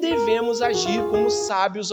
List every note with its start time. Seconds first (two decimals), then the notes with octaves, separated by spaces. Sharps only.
0.11 A#4
0.63 G#4
0.74 F#4
0.86 F4
0.98 G#4
1.14 G#4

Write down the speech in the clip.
devemos agir como sábios